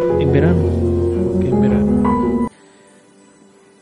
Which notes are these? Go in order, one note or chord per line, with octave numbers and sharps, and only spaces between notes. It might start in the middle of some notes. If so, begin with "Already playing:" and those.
Already playing: F3 B4
F1 G#4
F1 F#4
A#3
A#2
F4
A#3
F#2
F#2
G#3 G#4
D2
B3
A#3 B5
A#2